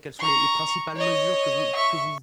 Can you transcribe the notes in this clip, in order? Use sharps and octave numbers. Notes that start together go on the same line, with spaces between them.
A#5 C#6
C#5 D#5
E5 C#6